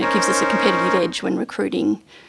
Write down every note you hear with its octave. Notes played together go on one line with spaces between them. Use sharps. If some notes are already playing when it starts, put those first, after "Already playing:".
C#4 D#4 A#4 C5 C#5